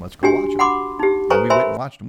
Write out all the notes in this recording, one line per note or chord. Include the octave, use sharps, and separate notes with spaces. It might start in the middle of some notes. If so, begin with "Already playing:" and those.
D4 F#4 G4 G#5 C6
F#5 B5 C6 D6
D#4 G4
A4 B4 C5 G#5 A#5 C#6
A#4 C5 E5 G#5 B5 C6